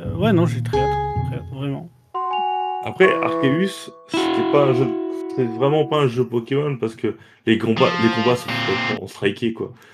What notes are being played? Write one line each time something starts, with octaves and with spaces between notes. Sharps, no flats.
D#1 A#1 G2
A#2 D#3
C#2 G#4
F2 B2 D3
F#4 C6
G#5 F7
E3 C#6
E4 F#4
F3
A#2 C4